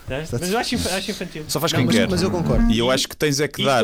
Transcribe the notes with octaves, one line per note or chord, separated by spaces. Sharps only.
A#2
A#3
F1
G#2
F2
D2
A#3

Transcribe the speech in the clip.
Tá? Está Mas eu acho, acho infantil. Só faz Não, quem mas, quer. mas eu concordo. E eu acho que tens é que E dar.